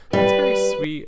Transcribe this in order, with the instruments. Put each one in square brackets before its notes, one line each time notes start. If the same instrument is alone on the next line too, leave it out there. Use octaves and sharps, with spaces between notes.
[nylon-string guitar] G3 [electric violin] B4